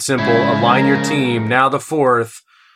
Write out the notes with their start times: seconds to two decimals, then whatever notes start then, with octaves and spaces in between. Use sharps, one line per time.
0.18 C#3 F3 G#3 E4
0.69 A#4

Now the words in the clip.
simple, align your team. Now, the fourth,